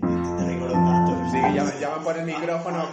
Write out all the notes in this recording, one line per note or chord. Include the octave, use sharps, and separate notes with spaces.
F2 F3
F2 F3
F2 F3 A5
A5
F2 F3
A5
D3 G3 G5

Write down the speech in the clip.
Y te traigo los datos. Sí, una- llaman, llaman por el micrófono.